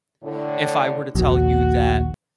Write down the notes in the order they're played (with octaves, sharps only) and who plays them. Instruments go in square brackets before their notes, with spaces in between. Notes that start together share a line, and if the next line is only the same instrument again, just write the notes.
[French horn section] A2 D3
[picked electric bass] A#1 D#2 [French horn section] F#4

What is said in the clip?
If I were to tell you that